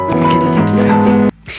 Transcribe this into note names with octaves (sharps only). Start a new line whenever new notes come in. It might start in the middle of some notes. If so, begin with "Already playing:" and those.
Already playing: F#2 B5
E3
B3
F#2 B5
E3 B3
G#2
G#3 B3
G#2 A5
G#3 B3